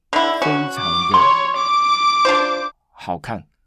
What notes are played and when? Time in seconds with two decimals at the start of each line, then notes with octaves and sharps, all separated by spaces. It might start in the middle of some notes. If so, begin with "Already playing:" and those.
0.13 D3 E4
0.42 C#4 F#4
0.78 D6
1.14 C#5 C6
1.57 D6
2.25 D4 F4 C5